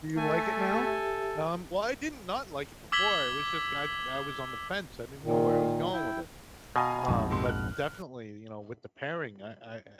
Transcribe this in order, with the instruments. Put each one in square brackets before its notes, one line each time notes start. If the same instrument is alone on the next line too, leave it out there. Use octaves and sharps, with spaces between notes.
[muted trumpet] A3 [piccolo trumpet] A4 [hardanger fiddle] G#5
[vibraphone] G4 E5
[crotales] D6 E6 G#6 B6 F#7 G7
[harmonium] A#2 D#3
E4 G5
[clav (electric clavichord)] B2 [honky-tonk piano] F5 G#5 A#5
[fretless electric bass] A#1 F2 G#2
[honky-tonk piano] F#1 C3 C6
F6 F#6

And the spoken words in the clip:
Do you like it now? Um, well, I didn't not like it before. It was just I I was on the fence. I didn't know where I was going with it. Um, but definitely, you know, with the pairing, I I,